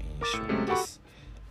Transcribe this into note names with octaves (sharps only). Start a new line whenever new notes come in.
A#4 D6 A6
A2 E6 C#7
C3 F#3 G#3 A3 C#4
F#4 G4 A4 F#5 B5 C#6